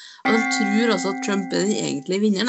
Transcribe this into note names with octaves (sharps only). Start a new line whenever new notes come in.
C4 G5 B6 C7